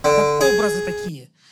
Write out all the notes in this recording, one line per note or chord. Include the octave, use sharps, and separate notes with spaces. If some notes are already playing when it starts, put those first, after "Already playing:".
D3
G#4